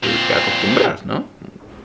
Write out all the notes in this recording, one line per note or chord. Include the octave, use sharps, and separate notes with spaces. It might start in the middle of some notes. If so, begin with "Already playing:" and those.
A#2 C4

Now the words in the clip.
te acostumbras, ¿no?